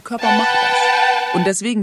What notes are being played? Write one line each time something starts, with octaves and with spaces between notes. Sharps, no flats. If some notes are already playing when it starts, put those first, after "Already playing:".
B4 F#5 G5 A5